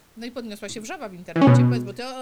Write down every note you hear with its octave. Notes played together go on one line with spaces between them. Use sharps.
E3
C#4
B2